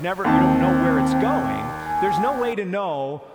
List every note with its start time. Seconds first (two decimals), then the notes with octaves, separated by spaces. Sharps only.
0.25 D#2 D#3 C4 A5
1.85 G#5